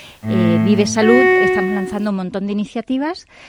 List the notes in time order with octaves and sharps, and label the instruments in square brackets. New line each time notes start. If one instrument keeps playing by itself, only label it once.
[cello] A2
F#4